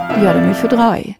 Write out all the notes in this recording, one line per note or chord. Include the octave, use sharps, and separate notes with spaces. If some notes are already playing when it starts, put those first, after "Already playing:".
Already playing: F2 F5
C3 E3 A3 C4 E5
D5
F2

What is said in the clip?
die hatte Milch für drei.